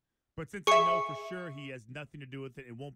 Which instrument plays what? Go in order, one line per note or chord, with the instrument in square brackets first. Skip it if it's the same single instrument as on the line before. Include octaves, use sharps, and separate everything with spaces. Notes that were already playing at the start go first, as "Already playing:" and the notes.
[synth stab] G#4 E5 [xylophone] C#6 C#7